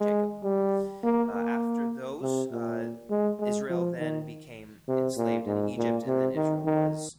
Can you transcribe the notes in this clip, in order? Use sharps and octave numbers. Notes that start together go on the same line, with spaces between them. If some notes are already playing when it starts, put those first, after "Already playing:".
Already playing: G#3
G3
A#3
A#3
C3
A#2
G#3
G#3
F3
D#3
C3
A#2
G#2
A#2
C3
D#3
D#3